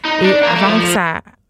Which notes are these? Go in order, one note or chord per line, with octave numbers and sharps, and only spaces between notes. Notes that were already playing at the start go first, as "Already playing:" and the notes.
D#4
D4
A#3
A3
F3